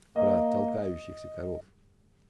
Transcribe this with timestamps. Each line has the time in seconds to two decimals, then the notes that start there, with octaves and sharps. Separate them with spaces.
0.16 A#3 D#5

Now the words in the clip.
про толкающихся коров,